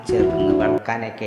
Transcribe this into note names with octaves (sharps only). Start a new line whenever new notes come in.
F#4
E4
F#4
D4
E4
F#4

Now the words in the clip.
ചേർക്കുന്നത്. വിളക്കാനൊക്കെ